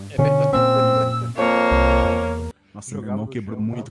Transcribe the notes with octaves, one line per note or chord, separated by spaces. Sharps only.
B2 D3 C#4
A#2 A#3 C4 C#4 E6
F2 A#3 C#5
C2
E2